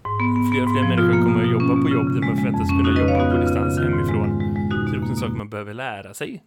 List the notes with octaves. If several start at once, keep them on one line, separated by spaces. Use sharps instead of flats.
G#2
B3
B3
B3
G#2
F3
B2 F4
A#3
B2
B2
C#4
B2
C#3
C#3
G#3
G#3
F2
C#4
C#3 D#4 F#4
C#3 B4 D#5
C#5 F5
B3 D#4 F#4
C#3 F4
C#3
C#3
D#3 F4
G#2
G#3
G#3
G#3
G#3
B2 D#4 F#4
B2
A#3
B2